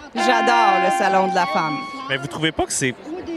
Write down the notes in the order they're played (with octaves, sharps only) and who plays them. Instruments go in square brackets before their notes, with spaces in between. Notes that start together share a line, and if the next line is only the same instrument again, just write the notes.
[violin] F4 [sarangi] G5
[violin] C#6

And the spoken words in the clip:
J'adore le Salon de la femme. Mais vous trouvez pas que c'est